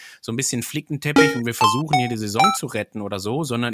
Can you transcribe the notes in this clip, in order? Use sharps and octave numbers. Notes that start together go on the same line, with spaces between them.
C#4 A#4 A#6
A5 C6
F#5
G5 E6